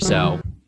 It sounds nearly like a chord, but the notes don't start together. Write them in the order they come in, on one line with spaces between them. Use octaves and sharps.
G3 F#3 D#3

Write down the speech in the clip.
So